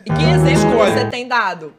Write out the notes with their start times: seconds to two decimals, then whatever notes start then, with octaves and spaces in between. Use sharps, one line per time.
0.09 D#2
0.24 F#3
0.40 E3
0.56 G#3
0.72 G#3
0.87 A2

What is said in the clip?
E que exemplo escolhe. você tem dado?